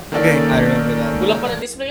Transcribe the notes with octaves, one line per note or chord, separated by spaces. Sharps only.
D#3 A#3 C#4 A4 D5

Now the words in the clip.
Sige. I remember that. Kulang pa ng display.